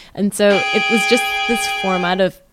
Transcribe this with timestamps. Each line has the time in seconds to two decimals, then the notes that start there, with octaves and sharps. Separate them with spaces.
0.50 G#4 G5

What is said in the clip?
And so it was just this format of